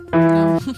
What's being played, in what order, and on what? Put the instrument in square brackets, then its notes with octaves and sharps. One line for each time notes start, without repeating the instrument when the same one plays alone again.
[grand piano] E3